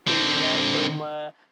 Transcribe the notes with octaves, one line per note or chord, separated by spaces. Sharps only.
D3 C4